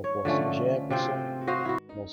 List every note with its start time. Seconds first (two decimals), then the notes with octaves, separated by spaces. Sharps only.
0.04 C#5
0.25 D3 F3 A3 C#4
0.90 C3 C4 F4 G5
1.47 F#4 C5 D#5 F5
1.65 E4 F#4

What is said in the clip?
o apóstolo Jefferson. Nós